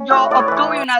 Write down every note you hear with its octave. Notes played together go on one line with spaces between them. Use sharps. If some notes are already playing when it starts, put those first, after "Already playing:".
Already playing: C#4
A2 F#4
A2 D5
C#5
B4
E3 C#5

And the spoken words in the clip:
yo obtuve una